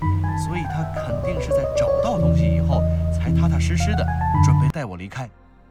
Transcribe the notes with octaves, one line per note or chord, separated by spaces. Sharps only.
F#2 D#3 B5
G#5
A5
G#5
G5
F#5
E5
D#5
C#2 B2 D5
C#5
B4
C#5
D#5
D5
C#5
D5
E2 C#3 E3
D#5
E2 C3 E3
F5
F#5
G#5
A5
F#2 D3 B5